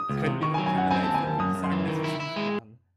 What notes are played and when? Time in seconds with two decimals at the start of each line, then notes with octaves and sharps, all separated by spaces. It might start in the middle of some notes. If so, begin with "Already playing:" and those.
Already playing: D#6
0.09 C#2
0.26 C3
0.42 D#3 C#6
0.54 G#5
0.58 F#3
0.66 G#5
0.75 F#2 F#5
0.91 C4 G#5
1.03 A5
1.07 D#2
1.14 G#5
1.23 D#2 A5
1.39 F#2 D#6
1.55 F#2
1.64 C6
1.72 E3
1.88 D#3
2.04 E4
2.20 E4
2.36 G#3